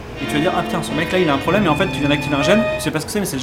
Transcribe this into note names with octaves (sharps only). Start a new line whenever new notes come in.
A3 D#4 F4
D#4 B4
C2 D3 C4 A5 D#7
D#5